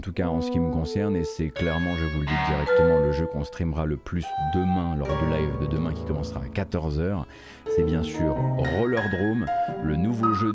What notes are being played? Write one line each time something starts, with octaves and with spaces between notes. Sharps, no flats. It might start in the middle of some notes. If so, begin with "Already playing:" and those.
B3
A4
C#5
F#2
B4 A5 F6 A6
G5
A1 E2 G3 A#4 C#5
A4
D#2
D#4
C3
A#6
G#6
F5
G3
D#6